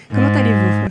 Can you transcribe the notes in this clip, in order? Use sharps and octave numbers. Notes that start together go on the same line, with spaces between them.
G#2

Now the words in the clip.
Comment allez-vous?